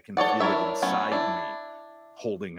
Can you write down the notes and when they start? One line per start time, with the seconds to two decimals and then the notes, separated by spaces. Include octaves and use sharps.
0.17 A4 C#5 D5 F#5
0.40 D4 E4 A#4 C#5 E5
0.82 F#3 A3 B3 C#4
1.12 D4 E4